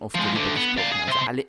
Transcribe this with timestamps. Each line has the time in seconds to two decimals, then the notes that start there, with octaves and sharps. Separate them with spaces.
0.15 F3 G#3
0.35 D2 D3
0.57 B3
0.78 D5 F5
0.92 G#4
1.07 C3 C6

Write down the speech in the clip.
oft darüber gesprochen. Also alle